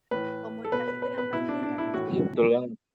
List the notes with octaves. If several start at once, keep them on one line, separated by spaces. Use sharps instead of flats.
A2 E3 B4
A4
B2 B4
B4
B4
B4
B2 E4
D4
D4
E4
A2 E3 F#4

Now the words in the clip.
Komunikasi itu yang penting kata Sultan betul banget.